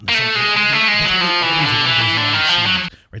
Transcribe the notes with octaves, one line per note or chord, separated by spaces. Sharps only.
A#3
A3
G#3
G#3
A3
G#3
F#3
F3
E3
C#3
D3
E3
E3
D3
D#3
F3
F#3